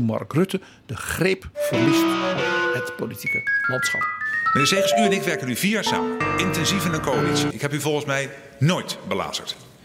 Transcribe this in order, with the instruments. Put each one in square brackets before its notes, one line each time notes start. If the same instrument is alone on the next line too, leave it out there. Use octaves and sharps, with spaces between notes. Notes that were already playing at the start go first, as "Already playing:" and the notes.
[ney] D5
[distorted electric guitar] F#3 [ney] E4
[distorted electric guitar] F#3 D#5
[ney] C#5
[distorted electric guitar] F3 [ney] B4
[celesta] C#7
G#6
F6
B6
D#6
A6
A#6
E6
E7
D5
F5
G4
[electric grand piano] B3 A4 A5 A#5
G1 D#3 D6 A#6 C7 E7
A#1 D3